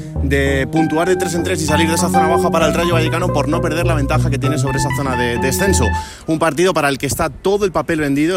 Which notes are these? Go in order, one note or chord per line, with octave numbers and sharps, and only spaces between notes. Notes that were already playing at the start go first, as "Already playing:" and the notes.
Already playing: D#3
D#2
D#3
F#2 G5
F#2
F#2
F#2 A5
F#3
G5
F#2
B1 E5
C5
B2
B4
B1
C5
B2 C5
B1
B2
C3 E5
A5
E2
B5
E2
A5
F#3 A5
A5
E2
A5